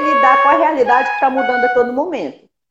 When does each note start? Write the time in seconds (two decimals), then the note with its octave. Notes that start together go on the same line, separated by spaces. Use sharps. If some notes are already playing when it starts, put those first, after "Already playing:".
Already playing: C#5
0.86 G#5
1.37 F#5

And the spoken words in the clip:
lidar com a realidade que está mudando a todo momento.